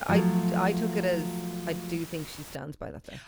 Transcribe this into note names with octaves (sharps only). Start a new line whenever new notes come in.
F3 F#3 A3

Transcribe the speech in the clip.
I I took it as I do think she stands by that thing.